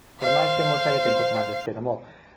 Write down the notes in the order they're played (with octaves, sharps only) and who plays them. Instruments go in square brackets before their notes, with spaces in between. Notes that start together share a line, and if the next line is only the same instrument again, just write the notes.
[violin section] C5 F5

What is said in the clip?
これ毎週申し上げていることなんですけれども